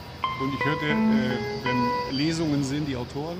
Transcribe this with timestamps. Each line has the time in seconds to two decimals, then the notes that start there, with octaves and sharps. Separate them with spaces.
0.24 C6
0.61 B4
0.90 A3
1.31 G#4
1.66 B4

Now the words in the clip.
Und ich hörte, äh, wenn Lesungen sind, die Autoren?